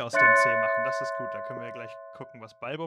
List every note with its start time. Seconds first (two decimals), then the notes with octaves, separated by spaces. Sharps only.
0.13 C#5 E5 C6 F#6 A6 C#7